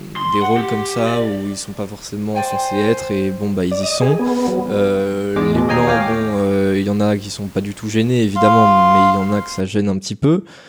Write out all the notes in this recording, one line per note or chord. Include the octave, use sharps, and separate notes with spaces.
C6
F#5
G4
D5
C5 D5 G5 G#5
D5
D#5
G#4
B3
F#3
E2 G#3 D6
B2
D#2 D#5 G5 G#5 A#5 C7
C#5 F5 G5 D6 F6 A#6
D6
F5 C6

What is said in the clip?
des rôles comme ça où ils sont pas forcément censés être et bon bah ils y sont. Euh, les Blancs, bon, euh, il y en a qui sont pas du tout gênés évidemment, mais il y en a que ça gêne un petit peu.